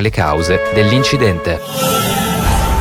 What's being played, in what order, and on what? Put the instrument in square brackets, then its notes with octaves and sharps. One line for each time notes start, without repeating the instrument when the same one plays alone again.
[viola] A3 C#5